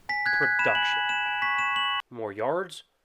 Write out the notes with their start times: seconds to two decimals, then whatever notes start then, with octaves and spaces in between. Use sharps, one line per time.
0.09 G#5 B6
0.26 F#6 G#6
0.42 F#6 B6
0.59 B5 E7
0.75 G#5 F#7
0.93 G#5
1.09 G#5 E7
1.26 G#5
1.42 C#6 B6
1.58 C#6 E7
1.75 C#6 F#7